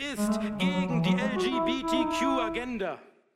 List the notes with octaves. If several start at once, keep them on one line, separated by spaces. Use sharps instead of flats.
G#3
A3
G#3
F#3
F#3
E3
F#3
G#3
F#4
E4
E4
D#4
E4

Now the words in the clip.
ist gegen die LGBTQ-Agenda?